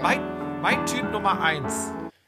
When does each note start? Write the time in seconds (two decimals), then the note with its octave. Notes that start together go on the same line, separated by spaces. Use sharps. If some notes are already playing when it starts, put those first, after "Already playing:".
Already playing: E2 D4
0.09 F#3
0.41 D3
0.71 E2 D4
1.03 E2
1.33 F#3
1.64 F#2 A3
1.95 E3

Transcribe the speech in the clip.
Mein, mein Typ Nummer eins